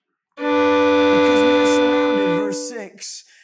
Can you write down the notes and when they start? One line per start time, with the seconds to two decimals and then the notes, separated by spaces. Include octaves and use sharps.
0.41 D4 B4